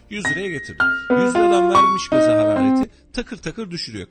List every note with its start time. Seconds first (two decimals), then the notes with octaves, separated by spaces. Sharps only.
0.25 A#6
0.80 F6
1.10 B3
1.35 F4
1.75 C#6
2.12 D#4
2.56 C4